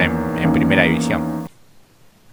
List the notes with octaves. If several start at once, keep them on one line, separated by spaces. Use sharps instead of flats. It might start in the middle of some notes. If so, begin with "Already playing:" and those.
Already playing: E2 D#3 A#3 C#4
E2 D#3 A#3 C#4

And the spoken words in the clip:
en primera división.